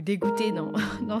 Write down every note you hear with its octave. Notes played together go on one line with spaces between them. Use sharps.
G#3 A#4
D#3
G2